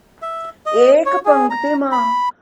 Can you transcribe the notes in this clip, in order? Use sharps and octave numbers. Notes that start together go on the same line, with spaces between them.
E5
D#5
C#5
G#4
A#5
B5